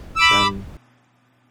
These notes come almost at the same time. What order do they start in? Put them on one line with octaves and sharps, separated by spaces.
E6 D6 B5